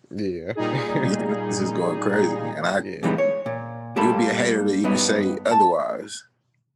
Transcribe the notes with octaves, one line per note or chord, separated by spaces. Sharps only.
A#2 G3 D#4 G#4
A#2 E3 G3 G#3 B3 D#4
C#5
A#2
G3 A#3 F4 A4 A5 B5
G2 B3 D#4
A5